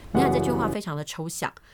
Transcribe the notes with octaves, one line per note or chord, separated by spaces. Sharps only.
F#2 C#3 E3 G3 F#5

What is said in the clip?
你看这句话非常的抽象，